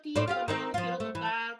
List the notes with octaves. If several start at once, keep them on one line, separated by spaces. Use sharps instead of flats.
A2 C5 D5
F4 G4 F5
D#3 C4 D#4
F3 F4
A3
E3